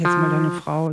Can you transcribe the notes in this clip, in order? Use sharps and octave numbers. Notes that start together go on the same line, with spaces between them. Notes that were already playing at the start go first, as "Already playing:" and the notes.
F3